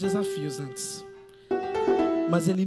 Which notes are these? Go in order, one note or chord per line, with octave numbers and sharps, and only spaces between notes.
G4
F#4
G4
A4
F#4
E4